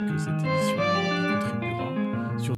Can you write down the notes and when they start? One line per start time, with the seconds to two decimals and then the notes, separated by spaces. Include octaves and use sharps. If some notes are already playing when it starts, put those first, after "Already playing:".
Already playing: G#3
0.09 D#3
0.27 D#3
0.44 C4 C5
0.61 G#3
0.77 F3 D5
0.95 G4
1.11 D4
1.29 G#3
1.45 A#2
1.62 F4
1.79 C4
1.96 G#3
2.13 A#2
2.30 A#2